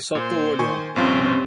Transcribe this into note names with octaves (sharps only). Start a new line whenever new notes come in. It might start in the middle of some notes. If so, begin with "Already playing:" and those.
A#2 C5
D#3 G#5 C#6
A#1 G2 C4 C#4 F4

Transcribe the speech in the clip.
saltou o olho um,